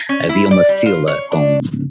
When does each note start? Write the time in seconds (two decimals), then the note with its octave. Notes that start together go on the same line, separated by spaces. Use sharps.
0.09 C#4
0.29 E4
0.51 D5
0.69 G3
0.86 F4
1.08 C#5
1.32 D4